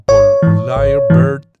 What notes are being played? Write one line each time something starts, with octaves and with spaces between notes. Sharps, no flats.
G#1 C#5
G#2 E3
G#1
G#2 E3